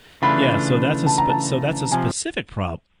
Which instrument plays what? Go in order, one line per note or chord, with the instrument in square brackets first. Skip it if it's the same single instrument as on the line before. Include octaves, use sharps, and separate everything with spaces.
[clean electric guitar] C#3 E3 A3 D4 F4 [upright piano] B5
[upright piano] A5
A#5
A5
[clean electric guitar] C3 F3 [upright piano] G#5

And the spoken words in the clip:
Yeah, so that's a spe- so that's a specific prob-